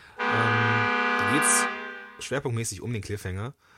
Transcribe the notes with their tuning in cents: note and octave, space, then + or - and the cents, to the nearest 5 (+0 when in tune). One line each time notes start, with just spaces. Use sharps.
G#3 +25 B3 -25 G4 +0